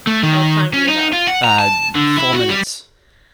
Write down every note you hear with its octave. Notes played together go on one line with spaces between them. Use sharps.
A3
D#3
C#4
D#4
F4
F#5
A#5
A5
D3
E4
F#4
G3